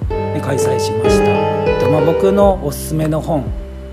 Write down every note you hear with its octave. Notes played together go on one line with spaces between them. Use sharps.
G#2 D#3 G3 A4
A4
G#2 D#3 G3 G#4
A4
B4
D#2 D3 G3 A#4